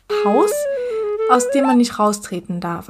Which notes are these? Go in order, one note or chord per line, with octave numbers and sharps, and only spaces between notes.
G#4
D5
C#5
B4
A4
G#4
A4
B4
C#5
A5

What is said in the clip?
Haus, aus dem man nicht raustreten darf.